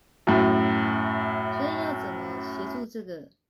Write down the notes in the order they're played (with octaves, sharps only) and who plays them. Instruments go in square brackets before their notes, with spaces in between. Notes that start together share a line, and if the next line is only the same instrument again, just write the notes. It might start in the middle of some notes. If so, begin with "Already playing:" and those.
[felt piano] F#2 A2